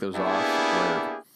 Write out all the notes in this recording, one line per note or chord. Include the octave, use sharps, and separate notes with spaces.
A#3 B3 D4 E4 G4 G#4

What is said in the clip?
those off. Where